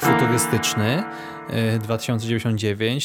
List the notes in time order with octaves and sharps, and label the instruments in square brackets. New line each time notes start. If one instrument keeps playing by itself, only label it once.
[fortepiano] D3 E3 A#3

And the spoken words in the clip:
futurystyczny 2099,